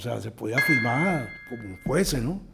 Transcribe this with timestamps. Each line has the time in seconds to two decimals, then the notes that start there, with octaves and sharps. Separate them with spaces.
0.58 G#6 C7